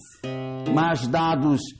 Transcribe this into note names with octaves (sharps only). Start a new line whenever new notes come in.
C3 D#5
D#3 A3